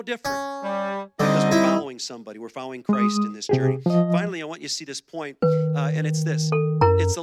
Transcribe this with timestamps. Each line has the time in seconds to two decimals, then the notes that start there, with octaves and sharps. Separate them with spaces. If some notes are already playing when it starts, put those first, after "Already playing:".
0.25 C#4
0.63 G3
1.20 D3 G3 C4 D#4 D#5
1.52 E4
2.89 G#3 D#6
3.49 C3 G4 G#4
3.86 F3 D#5
5.42 D#3 B4
6.52 A4
6.81 F#2 E4 A#4 A#5